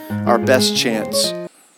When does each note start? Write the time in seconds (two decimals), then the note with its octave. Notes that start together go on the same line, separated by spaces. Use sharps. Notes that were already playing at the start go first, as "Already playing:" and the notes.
Already playing: D#4
0.10 G#2
0.26 G#3 F4
0.42 G#2 G#4
0.58 G#3
0.75 C#3
0.90 D#2 A#4
1.01 C5
1.07 G#3
1.13 C#5
1.24 F3 D#5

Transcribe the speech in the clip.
our best chance